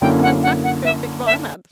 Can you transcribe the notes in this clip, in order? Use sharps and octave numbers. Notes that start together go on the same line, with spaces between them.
F#2 D3 A#3 C#4 E4 G5
F#5
F#5
F#5
E5
E5